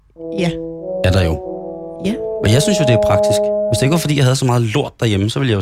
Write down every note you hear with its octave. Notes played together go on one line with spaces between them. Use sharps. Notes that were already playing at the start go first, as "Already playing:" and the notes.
E3
F#3
E3
A3
G#3